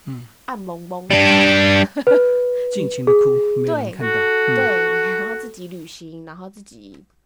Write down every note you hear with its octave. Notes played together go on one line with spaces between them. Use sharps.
G3 D4
B4
G#4
F#4 A4